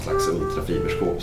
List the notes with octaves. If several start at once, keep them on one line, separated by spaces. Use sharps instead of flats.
G4
G4
A4